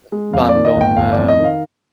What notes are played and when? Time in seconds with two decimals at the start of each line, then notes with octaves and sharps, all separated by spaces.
0.12 G#3
0.33 F2 F5
0.49 D5
0.55 D#3
0.65 D#5
0.76 G1 G5
0.97 G1 F5
1.12 D5
1.18 F2
1.28 D#5
1.39 D#3
1.44 F5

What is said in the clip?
vann de eh,